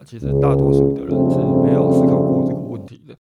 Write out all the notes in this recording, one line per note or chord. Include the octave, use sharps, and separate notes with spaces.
C#2
F2 C#3 G3 A3 C4 D4